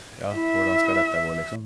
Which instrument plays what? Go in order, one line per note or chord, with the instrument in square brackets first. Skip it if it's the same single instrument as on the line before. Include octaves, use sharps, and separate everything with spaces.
[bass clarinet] E4 [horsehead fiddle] E5